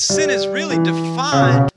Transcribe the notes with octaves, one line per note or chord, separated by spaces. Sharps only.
G3
E3
C#3
B2
C#3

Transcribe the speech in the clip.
sin is really defined